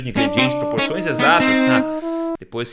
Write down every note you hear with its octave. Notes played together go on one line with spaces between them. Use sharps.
C#4 D4
C4
C#4 D#4
B3
C4
E4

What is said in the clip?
de ingredientes, proporções exatas. Ah, depois